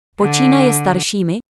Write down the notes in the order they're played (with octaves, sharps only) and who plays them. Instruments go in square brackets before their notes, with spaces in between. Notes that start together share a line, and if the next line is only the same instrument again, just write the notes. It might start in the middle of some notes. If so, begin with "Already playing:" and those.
[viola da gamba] D3